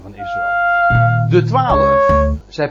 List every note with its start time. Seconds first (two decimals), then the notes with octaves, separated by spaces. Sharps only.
0.20 F5
0.90 A#2 D#3
1.70 C#2 C#5
2.09 D2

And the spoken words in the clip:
van Israël. De twaalf, zij